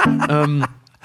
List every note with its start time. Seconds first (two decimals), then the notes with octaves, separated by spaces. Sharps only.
0.05 D#3 A#3 C#4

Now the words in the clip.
ähm,